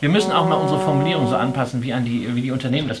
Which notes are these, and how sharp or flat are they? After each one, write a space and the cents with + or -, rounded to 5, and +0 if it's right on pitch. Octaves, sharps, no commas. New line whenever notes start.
F#3 +35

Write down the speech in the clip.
Wir müssen auch mal unsere Formulierung so anpassen, wie, an die, wie die Unternehmen das